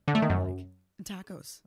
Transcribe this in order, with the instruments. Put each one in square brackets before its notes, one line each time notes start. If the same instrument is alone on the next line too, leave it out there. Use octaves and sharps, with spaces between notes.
[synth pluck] D3
A3
D#3
F#2